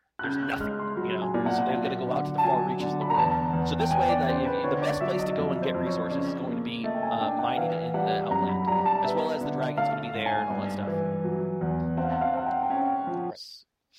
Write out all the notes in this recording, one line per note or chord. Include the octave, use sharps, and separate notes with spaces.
F#6
C#3 G6
F#6
G#3 F6
C6
F#3 B5
G#5
A#2
F#5
F#3 F#5
D3
A5
F#3 G#5
D3
B5
A#5
E2 A5
E2
G5
E2 G#5
D5
C#3 C5
B4
D3 C#5
D5
F#3 E5
D5
D#5
F2
C5
F2
C#5
C#3 D5
A#3
A3 D#5
G5
G#5
D4 G5
F#5
E3 F5
G3 F#5
F#2 A#5
B5
G3 A#5
A5
B3 E5
D3
A3 F5
G#2
G#5
G2
E3
F#3
E2
C4 F#5
F5
F#5
F5
C4 F#5
G5
G5
C#4 F#5
F3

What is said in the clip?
There's nothing. You know, so they've got to go out to the far reaches of the world. So this way, that if the best place to go and get resources is going to be uh, mining in the Outland, as well as the dragon's going to be there and all that stuff. Oh, the dragon. Right.